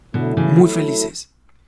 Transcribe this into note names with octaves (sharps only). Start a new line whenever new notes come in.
B2 D3 F#3 A3 E4 A4
C#3 E3